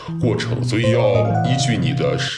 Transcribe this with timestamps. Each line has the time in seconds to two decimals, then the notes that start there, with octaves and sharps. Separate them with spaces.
0.08 E3
0.23 A#2
0.53 B2
0.84 A#2 C5
0.94 D5
1.00 C#5
1.15 A2 D#5
1.25 F5
1.30 E3 F#5
1.45 C3 F5
1.59 D#3
1.75 C3
1.90 E3
2.06 C3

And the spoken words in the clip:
过程，所以要依据你的